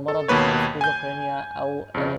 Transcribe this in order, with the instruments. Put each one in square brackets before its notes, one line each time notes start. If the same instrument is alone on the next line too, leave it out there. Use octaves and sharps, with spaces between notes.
[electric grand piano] A4
D#2 B2 A#3 B4 C#5
G#5 G6
F2 C#3